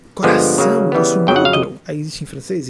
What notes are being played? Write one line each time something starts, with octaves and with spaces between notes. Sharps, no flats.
G2 D3 F3 G#3 B3
C#3 F#3 A#3
C#3 E3 G3 B3
F2 C#3 F#3 G5
F#5
F5
D#5